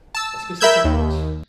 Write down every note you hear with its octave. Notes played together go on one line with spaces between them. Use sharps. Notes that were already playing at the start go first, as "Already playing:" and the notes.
A5 E6
A#4 E5 B5 E6 G6 G#6
D#2